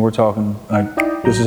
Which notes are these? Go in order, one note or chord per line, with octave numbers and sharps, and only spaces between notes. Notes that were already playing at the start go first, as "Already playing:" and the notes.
D#4 F#5
D#4 E4 D5 D#5 G5
G#1 F#3 A#5 G6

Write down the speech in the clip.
we're talking like this is